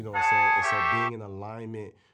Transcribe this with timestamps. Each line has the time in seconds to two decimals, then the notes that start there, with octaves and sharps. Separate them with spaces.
0.14 G#4 C#5 F#5 A5
0.63 G4 A4 C5 E5 C#6